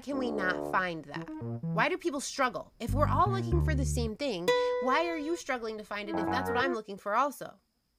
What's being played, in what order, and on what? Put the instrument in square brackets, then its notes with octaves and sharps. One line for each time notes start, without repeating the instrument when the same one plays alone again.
[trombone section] D2
[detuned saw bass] E3
D#4
A#2
E3
[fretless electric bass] G1
A#2
D2
[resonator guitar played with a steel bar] B4
[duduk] E4
[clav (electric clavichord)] F2 F#3
F#2 F#3
[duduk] A#4
F4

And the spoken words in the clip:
can we not find that? Why do people struggle? If we're all looking for the same thing, why are you struggling to find it if that's what I'm looking for also?